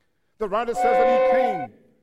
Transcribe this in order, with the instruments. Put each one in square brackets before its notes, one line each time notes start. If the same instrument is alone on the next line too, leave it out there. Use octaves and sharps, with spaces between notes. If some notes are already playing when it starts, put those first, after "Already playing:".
[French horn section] C#4 B4 C5 [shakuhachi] F#5